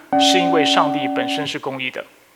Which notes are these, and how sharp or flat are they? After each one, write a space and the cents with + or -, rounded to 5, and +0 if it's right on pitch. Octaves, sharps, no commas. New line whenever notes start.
C#4 +0 D5 +5 F#5 +35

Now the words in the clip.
是因为上帝本身是公义的。